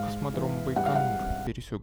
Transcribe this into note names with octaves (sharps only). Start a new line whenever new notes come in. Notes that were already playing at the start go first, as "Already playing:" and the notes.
Already playing: G#2 F5
E3
G3 F#5
F5
F#5
C3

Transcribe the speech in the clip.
космодрома Байконур, пересек